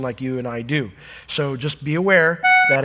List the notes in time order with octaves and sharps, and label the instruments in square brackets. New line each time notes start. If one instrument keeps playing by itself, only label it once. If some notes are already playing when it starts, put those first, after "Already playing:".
[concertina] F#5